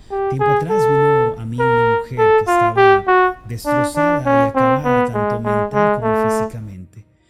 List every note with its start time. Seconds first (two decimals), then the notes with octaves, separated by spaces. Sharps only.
0.11 G4
0.40 G#4
0.70 A4
1.59 A#4
2.18 A4
2.48 F4
2.77 G4
3.08 F#4
3.66 D4
3.96 D4
4.26 C#4
4.55 C4
4.85 B3
5.14 G#3
5.44 G#3
5.74 G#3
6.03 A3